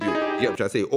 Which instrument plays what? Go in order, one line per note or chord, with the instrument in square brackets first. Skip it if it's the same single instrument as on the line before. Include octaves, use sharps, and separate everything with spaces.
[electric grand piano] E4
G#4
D#4
G4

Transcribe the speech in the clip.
do it. You get what I'm trying to say?